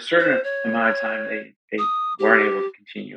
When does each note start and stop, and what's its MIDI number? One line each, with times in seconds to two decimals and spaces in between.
0.19 0.42 72
0.43 1.39 73
1.78 2.13 87
2.18 2.66 67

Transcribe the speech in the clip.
certain amount of time they, they weren't able to continue